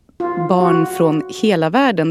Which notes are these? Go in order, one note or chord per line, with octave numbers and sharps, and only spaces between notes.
F4
F#4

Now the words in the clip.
barn från hela världen.